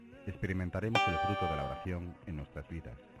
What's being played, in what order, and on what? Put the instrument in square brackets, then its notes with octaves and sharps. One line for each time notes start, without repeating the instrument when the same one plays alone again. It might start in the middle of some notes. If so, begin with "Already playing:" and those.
[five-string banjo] G4 [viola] D5 G5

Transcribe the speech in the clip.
experimentaremos el fruto de la oración en nuestras vidas,